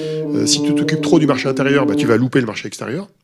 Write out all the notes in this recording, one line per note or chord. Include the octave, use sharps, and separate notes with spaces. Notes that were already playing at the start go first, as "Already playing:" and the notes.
Already playing: D#3
D3
D3
D#3
D3
C3
B2
C3
D3
D3